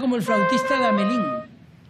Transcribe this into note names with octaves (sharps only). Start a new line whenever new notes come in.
C5
C5
D#5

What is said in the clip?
como el flautista de Amelín,